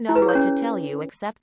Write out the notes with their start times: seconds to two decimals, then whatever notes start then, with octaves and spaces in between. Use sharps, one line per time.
0.09 E4
0.15 B4
0.22 G#4
0.29 C#5
0.35 C#4